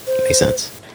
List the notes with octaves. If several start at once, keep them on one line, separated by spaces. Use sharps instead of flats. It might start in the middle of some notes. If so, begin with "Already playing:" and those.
C5